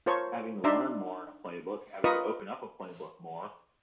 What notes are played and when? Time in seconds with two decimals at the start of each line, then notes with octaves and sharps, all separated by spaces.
0.06 F4 A#4 C5 C#5 A5 C#6
0.64 D4 D#4 D5 E5 A#5 C6
2.04 F4 A#4 B4 D#5 C#6 D#6